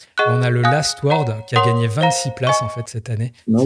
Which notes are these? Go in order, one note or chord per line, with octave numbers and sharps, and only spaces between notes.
G#4 D#5 F#5 C#6 F#6
F5 G#5 D#6 F#6
C#5 F#5 A#5
A#4 C#5 F#5 C6 D#6
C5 F5 A#5
D#5 G#5 C#6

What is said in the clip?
on a le Last Word qui a gagné 26 places en fait cette année.